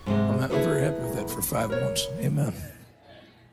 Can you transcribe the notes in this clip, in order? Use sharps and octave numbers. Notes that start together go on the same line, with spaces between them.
G#2 C3 G#3
E4 G#4 A4 B4
A#4 C#5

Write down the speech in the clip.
I'm, I'm very happy with that for five months. Amen.